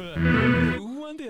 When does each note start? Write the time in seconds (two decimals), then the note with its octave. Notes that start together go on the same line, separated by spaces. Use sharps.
0.16 E2
0.25 B3
0.34 B2 A3
0.44 B3
0.53 E2